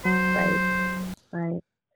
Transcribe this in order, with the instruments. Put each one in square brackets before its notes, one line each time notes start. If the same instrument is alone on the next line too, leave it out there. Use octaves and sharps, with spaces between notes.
[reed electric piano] F#3 [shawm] C5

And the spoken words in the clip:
Right. Right